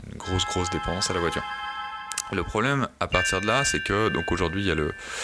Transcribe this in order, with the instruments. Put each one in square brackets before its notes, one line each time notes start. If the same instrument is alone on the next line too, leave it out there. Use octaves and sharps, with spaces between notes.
[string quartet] G#5 A5 C6 E6 G6 G#6
[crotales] G6 A6 D7 F7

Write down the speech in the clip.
une grosse, grosse dépendance à la voiture. Le problème à partir de là, c'est que donc aujourd'hui il y a le,